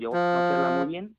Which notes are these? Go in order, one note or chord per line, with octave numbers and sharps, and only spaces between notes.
F3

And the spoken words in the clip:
llegó a conocerla muy bien